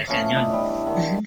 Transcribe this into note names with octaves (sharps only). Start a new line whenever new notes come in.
F3 A3 B3 C#4
D4 E4 D#5
A2 E3 G3
D3 D#3 G#3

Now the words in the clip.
está cañón. Ujú.